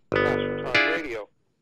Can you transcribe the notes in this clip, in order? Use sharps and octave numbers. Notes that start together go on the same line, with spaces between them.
G1 B3
D4 E4 F4 G#4 D5